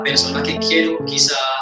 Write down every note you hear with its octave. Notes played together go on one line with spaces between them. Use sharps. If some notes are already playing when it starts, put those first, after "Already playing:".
Already playing: A3
F2
A3
A3
A3
C#3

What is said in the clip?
persona que quiero, quizá